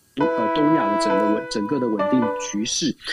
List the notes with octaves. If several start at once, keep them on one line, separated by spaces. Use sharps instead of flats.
E4 B4
B4
D4 D5
B4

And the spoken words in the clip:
呃，东亚的整个稳整个的稳定局势。